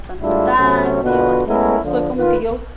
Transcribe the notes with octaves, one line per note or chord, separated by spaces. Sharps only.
A2 G3 G#3 D4 E4 F4
C3 F#3 A3 C4 C#4
B2 D3 B3 F4 F#4 B4
G#3 A3 B3 C#4 E4 A#4
D3 F3
D#3 F4 B4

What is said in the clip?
tanto el taxi o así. Entonces fue como que yo